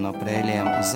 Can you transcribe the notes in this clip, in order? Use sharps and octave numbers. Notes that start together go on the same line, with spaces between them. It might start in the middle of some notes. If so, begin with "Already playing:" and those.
Already playing: E3
G3 G5
F#5
G2 E5
F#5
E5